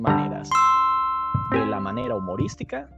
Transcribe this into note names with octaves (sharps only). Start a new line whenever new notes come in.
D3 G3 A#5
C6 E6
C4 G4 G#5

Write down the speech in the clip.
maneras de la manera humorística,